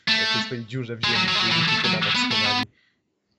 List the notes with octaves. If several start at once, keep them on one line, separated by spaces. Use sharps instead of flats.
A3
G#3
F#3
F#3
G#3
F#3
E3
A3
F#3
B3
A3
B3